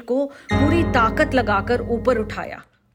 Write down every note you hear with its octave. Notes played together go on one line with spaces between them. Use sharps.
G#1 F#2 G#3 A#6 C7